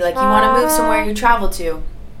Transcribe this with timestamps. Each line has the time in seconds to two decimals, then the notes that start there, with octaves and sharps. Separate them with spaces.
0.16 C4
0.61 D#4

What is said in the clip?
Like, you want to move somewhere you travel to.